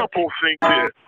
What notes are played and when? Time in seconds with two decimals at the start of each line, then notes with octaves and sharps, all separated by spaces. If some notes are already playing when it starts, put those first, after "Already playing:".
0.62 D4 E4 A#4 E5 D#6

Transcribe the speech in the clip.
couple of things here.